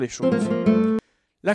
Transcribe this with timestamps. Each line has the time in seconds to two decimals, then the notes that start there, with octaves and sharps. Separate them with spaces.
0.22 F3 C4
0.32 A#3
0.41 F3 A3
0.50 A#3
0.66 G2 A3